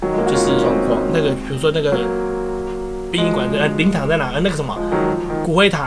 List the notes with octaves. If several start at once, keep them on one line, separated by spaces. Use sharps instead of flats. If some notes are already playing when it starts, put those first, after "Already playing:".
D#3 F#3
G#3
F#3 A#3
F#4
C#4 F4
D#4
C#4 F4
C#4
G#3 C4
F#3 A#3
F3 G#3
F3 G#3
D#3 F#3
F3
D#3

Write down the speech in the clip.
就是状况那个，比如说那个殡仪馆在呃灵堂在哪？呃那个什么骨灰塔？